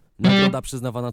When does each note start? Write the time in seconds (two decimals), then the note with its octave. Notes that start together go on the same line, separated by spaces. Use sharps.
0.24 F#3
0.29 G3